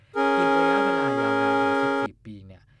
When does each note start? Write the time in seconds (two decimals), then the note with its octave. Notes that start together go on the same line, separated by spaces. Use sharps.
0.15 C#4 G#4 A#4
1.17 A#4